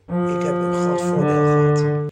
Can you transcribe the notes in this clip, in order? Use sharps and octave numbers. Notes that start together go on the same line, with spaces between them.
F3
D3